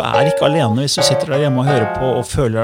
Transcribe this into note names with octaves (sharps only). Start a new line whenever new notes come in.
C#4 A#4 A5
D3 F3 C#4
D3
F3 G#3 F#4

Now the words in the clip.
er ikke alene hvis du sitter der hjemme og hører på og føler